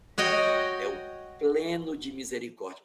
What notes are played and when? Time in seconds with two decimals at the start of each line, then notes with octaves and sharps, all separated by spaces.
0.18 F#4 C#5 D#5 G5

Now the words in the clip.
É o pleno de misericórdia.